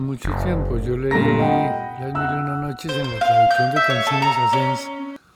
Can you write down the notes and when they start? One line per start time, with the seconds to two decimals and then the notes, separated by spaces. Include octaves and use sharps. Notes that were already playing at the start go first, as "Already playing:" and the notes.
0.25 F#1
1.11 G2 A#2 A3 A#5 A#6
1.39 D#5 F#5 G5 B5
2.15 F#5 E6 F#6
2.89 C5
3.04 C5
3.21 F5
3.51 G6
3.76 E5
3.90 C#5
4.07 A4
4.22 A#5
4.53 C#4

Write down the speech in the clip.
mucho tiempo. Yo leí Las Mil y Una Noches en la traducción de Cancinos Asens